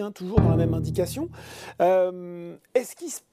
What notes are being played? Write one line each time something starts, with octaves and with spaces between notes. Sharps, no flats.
E2 A#2 D#3 G3